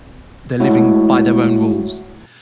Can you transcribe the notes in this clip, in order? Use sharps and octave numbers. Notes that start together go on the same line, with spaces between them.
G#3 A3 E4 F#4 C#5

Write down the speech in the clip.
they're living by their own rules,